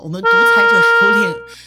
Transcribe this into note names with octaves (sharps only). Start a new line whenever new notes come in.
A#4